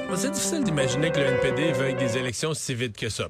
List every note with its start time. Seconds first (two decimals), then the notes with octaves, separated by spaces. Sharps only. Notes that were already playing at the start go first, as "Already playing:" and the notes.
Already playing: C4 D5
0.09 G3
0.26 G3
0.45 G3
0.62 D2
0.80 F#3 C5
0.91 B4
0.98 C4
1.03 C5
1.15 F#3 C#5
1.27 B4
1.33 F#3
1.38 C5
1.50 F#3 B4
1.62 C5
1.68 C3
1.74 C5
1.86 F#3 C5
1.98 C#5
2.04 C5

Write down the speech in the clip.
c'est difficile d'imaginer que le NPD veuille des élections si vite que ça.